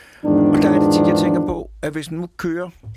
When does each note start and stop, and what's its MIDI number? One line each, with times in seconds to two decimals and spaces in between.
0.25 1.60 40
0.25 1.60 44
0.25 1.60 51
0.25 1.60 53
0.25 1.60 59
0.25 1.60 62